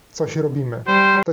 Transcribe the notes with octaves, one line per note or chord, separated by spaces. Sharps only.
G3 C5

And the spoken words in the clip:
coś robimy, to